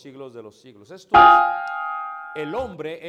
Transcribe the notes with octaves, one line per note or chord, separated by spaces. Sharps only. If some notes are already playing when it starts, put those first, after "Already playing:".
F5 G5 G#5 D#6 F6